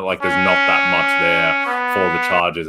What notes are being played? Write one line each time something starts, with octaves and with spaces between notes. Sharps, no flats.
C#4
B3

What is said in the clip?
Like there's not that much there for the Chargers.